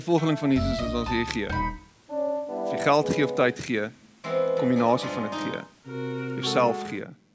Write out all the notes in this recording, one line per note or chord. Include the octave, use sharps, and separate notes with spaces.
A3
F1 A#3 E5
B1 D3 D#5
C#2 E4 A5 D#6
D#1 D#4 B5
C#4 D4
G3 B3 D4 E4
C#3 G#3 B3
E3 G#3 B3 C4 E4
F2
G#3 D4 G#4
G2 G#3 F4 D#5 B5
D#4
C3 F#4 A#4
G#3 F#4 A4 C#6